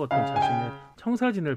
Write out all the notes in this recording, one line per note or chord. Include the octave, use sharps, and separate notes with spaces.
C#3 F5
G#5
G5